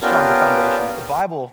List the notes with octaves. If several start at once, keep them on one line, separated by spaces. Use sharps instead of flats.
B3 C#4 D4 F4 G4 A#4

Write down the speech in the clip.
stronger foundation, that the Bible